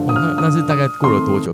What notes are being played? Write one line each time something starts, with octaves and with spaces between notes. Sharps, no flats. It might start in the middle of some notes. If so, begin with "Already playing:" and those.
Already playing: G2 D3 F3 A3
D#6
F6
D#6
D#6
F2 D#3 A3 C6